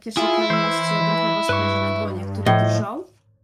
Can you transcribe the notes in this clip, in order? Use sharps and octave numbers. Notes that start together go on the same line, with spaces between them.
E4 F4 G#4
E3 C5 E6
E3
G2 B4 C#6
A2 F3 D#5